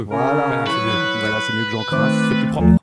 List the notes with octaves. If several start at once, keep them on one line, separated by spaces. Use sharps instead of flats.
C#3 C#4 A#4
F#3 E4 B4 C#6
D#3 A3 C4 C5 D6
D#2 A#2 F3 A3